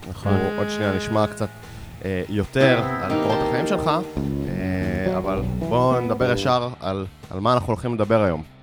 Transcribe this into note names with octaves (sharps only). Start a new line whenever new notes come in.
G#3
C3 B3 C4 E4
D#3 A#3 D#4 G4
C5 A5
C#2
F#1
F#2
D#2
F#3
G2
B1
E3
B3
G2